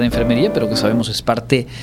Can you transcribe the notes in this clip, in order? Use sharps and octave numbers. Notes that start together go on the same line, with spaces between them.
G2 E3 A3 D4
C3 D#3 F#3